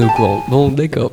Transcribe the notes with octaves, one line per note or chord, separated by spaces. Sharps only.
G4
A5
G#5